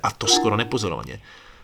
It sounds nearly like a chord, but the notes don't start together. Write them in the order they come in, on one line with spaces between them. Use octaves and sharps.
A#4 F4 F#5 D4 E4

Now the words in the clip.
a to skoro nepozorovaně.